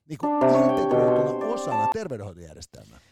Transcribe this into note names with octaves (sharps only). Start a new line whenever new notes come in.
D4
C3
C#5
G5
B2
C5
D5
A5